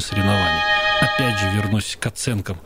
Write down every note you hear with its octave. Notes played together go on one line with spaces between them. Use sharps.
D#5 G#5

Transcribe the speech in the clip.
соревнования. Опять же, вернусь к оценкам.